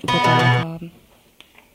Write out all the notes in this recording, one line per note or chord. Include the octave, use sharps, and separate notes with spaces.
B3
B2
B2